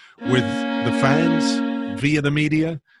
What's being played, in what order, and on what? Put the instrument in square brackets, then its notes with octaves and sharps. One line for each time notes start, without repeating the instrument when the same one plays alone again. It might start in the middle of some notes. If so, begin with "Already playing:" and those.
[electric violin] A#3 C#4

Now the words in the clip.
with the fans via the media,